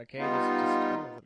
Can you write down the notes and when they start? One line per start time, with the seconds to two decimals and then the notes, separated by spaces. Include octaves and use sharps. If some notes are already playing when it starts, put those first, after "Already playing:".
0.18 G3 B3 D#4 F4